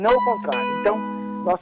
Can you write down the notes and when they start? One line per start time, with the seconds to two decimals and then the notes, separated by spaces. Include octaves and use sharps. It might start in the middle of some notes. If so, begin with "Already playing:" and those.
0.08 G#3 B5
0.30 G#3
0.52 B3 B4
0.74 D#4
0.97 G#3
1.19 G#3